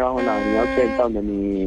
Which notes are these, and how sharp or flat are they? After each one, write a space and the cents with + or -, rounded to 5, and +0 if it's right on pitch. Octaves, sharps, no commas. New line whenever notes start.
C4 +35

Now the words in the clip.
bajo en la avenida 80, donde mi,